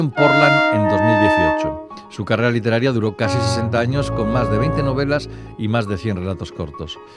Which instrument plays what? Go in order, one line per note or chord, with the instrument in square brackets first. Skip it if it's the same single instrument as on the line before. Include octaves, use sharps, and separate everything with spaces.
[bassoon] D#4 [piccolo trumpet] F5
[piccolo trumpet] A5
[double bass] F#2 A#2 [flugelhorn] C#4
[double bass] A1 [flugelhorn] C#5